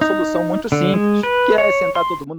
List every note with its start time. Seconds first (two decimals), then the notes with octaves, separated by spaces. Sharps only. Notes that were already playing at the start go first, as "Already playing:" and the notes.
0.01 D#4
0.72 D3
0.94 G#3
1.23 B4
1.58 C#5
1.95 C6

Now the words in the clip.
solução muito simples, que é sentar todo mundo